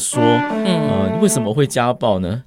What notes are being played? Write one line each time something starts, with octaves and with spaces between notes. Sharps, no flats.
D4
A3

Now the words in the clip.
说，嗯，呃，为什么会家暴呢？